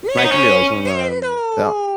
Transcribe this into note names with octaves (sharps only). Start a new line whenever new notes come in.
B3
D#4
C#4